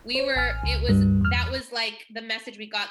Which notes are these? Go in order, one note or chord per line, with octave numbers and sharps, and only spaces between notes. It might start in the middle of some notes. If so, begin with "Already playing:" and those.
C5 C#5
A1 G#5 F6
C#2
C#2 G2 G3
E2 F6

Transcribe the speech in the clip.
we were. It was that was like the message we got.